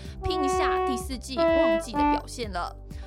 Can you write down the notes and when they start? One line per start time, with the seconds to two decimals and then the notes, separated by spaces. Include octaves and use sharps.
0.24 F#4
1.37 E4
1.94 D4